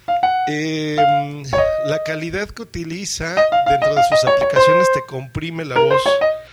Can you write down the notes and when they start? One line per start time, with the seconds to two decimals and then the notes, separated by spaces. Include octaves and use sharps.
0.08 F5
0.23 F#5
0.98 F5
1.53 C#5
1.58 D#5
3.37 D#5
3.52 F5
3.66 F5
3.82 D#5
3.96 F5
4.12 D#5
4.27 C#5
4.41 C#5
4.56 C5
5.76 A#4
5.90 C5
6.06 C#5
6.21 D#5